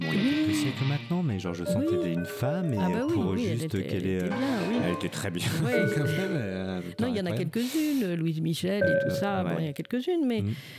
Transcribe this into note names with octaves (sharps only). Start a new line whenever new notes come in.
C#4
D3 D#4
G#2 C#3
A#2
G5
B4
D5
G#4
D#5
C#4
G#4
D5
E5
A#5
C6
G#4
F2 A#2 F#3 B4 G6 C#7
E4
A#3 D4 D#7
F#2 A2 D#3 A3 B3 D4
C5
E4 G#4 A4 D5 F#6 C#7
C#5